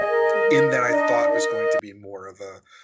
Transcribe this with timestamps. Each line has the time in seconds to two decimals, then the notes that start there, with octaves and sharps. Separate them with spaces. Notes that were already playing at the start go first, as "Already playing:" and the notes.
Already playing: G#4 D#5
0.08 A#4
0.48 D#4
0.88 D4 D#5
1.29 A#4 D#5